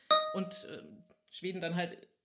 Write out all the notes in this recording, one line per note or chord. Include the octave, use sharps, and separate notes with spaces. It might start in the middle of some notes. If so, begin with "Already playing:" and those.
D#5 D#6